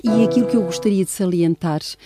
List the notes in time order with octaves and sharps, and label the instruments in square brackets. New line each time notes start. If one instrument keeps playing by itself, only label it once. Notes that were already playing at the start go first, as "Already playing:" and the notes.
[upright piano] C#3 E3 B3 E4